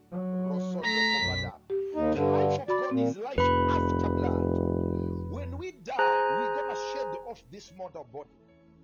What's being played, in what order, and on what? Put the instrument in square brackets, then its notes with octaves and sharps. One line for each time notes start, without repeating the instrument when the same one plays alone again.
[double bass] F#3
[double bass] A3 [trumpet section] A#5 [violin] B6
[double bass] B1 F#2
[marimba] G4
[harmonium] D#2 D#4
G2 D3
[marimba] F#4 B5 [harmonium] D5
[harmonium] A#2 [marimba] C4
[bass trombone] F1 [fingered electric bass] F2 [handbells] B4 B5
[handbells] G#4 C5 G#5 A#5 F#6